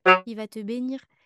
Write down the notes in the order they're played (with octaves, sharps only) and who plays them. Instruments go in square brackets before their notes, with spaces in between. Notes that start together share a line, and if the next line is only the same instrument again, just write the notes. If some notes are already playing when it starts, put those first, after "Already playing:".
[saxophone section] F#3